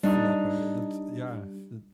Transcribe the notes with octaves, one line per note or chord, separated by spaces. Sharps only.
G3 D4 D#4